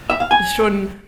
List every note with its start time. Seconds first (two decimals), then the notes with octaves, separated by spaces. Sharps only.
0.10 E5
0.20 F5
0.31 G#5